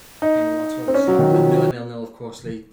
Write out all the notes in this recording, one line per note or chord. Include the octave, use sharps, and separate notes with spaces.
D#4
C4
C#4
F#3
D#3
F3